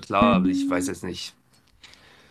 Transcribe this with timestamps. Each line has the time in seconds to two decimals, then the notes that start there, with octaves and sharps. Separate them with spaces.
0.21 A#3
0.33 F#3
0.45 C#4